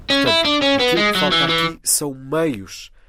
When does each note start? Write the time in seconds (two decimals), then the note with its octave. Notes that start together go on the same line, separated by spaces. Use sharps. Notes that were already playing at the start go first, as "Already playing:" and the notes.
0.10 C#4
0.27 E4
0.45 D4
0.62 C#4
0.80 B3
0.97 G#3
1.15 F#3
1.32 E3
1.49 E3